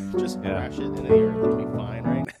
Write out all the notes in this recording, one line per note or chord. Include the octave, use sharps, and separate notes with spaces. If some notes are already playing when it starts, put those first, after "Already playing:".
Already playing: G2
F#3 B3 F#4
D2
D3 G3
B1 A3
A2 F#3 B3 D4
E1
C#3 E3 B3